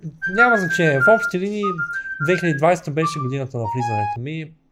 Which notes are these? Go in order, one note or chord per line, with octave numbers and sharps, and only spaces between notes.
G6
F6
G#6
G6
G6
F6
D#6
F6
G6
G6
F6
G6
G#6
D6
A#5
G#5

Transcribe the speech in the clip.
няма значение. В общи линии 2020 беше годината на влизането ми.